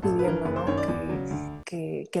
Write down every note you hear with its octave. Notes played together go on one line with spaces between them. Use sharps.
A1 A4
B4
G2 E3 A#4
F#1 B4
C5
F#2 D#3 C#5
D5
E2 D5
C#3 F#3
D2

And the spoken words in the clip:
pidiendo ¿no? que, que,